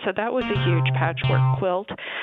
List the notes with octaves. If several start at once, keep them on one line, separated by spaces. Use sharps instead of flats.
A#3
C3
C3